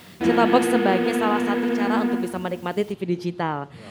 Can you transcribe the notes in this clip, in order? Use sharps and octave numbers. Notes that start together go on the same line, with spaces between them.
F3 A#3 B3 E4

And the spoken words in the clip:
set-top box sebagai salah satu cara untuk bisa menikmati TV digital.